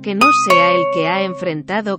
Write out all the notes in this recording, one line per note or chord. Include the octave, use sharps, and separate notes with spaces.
D#6
C#5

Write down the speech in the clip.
que no sea el que ha enfrentado